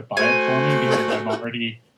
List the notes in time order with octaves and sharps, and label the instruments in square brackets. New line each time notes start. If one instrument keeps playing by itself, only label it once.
[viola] A3 F#4 [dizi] C5 [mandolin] G#5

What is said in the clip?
buy it for me because I'm already,